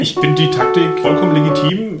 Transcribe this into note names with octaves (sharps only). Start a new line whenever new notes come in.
F#4
A4
D4
C#5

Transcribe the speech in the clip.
Ich finde die Taktik vollkommen legitim.